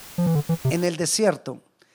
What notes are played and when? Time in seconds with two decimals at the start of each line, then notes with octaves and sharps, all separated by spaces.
0.18 F3
0.26 E3
0.35 D3
0.49 E3
0.65 C3